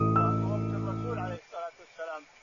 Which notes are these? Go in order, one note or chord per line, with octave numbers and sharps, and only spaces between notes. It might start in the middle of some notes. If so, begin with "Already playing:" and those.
Already playing: A1 A2 E3 D#6
E6